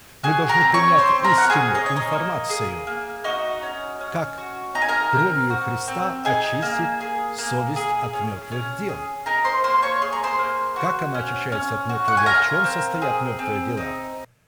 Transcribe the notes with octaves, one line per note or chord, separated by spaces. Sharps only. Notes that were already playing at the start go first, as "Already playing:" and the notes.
F#4 G#4 G#5
A#4 A#5
C4
C#5 C#6
C4 C5 C6
A#4 A#5
F#4 F#5
G#4 G#5
C#4 D#5
C#5
D#4 D#5
A#3
G#4
A#3
D#4 F#4 D#5
C#4
C#4
F#4
D#4 A#5
G#5
A#4 A#5
C4
F#4
C4
D#4 G#4 G#5
A#3
G#4
A#3
G#4
C#4
C#4
G#4
D#4 A#4 A#5
C5 C6
A#3 C5 C6
C#5 C#6
G#4 C6
A#5
C5 C6
A#3
F#4
C#4
C#4
F#4
F#5
G#5
F4 A#4 A#5
C4
G#4
C4
D#4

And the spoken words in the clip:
Мы должны принять истину, информацию, как кровью Христа очистить совесть от мертвых дел– как она очищается от мертвых дел? В чем состоят мертвые дела?